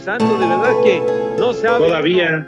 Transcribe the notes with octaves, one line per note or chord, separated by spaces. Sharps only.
B2 A3 A5
G#5
B4
A4
G#4
A4
B4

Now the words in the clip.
santo, de verdad que no sabe Todavía.